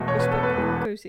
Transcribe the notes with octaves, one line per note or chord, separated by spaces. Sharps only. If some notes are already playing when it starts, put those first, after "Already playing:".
Already playing: E1 E2 B2 A3
C#5
B4
A4
B4
E1 E2 E3